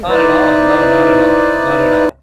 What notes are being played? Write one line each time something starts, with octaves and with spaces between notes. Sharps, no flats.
D#4 E4 B4 C5 D5